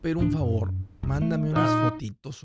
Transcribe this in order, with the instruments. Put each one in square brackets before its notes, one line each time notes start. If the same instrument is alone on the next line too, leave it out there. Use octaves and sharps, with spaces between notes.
[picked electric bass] D1 A2 D4
F#2
F1 C2
A3
[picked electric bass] A#2 [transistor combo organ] D#4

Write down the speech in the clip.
pedir un favor. Mándame unas fotitos